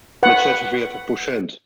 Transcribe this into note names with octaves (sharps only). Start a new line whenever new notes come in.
B4 F#5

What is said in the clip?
met 46 procent.